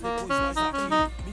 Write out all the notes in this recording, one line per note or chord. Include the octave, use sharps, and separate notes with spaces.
A#3
C#4
D#4
C#4
D#4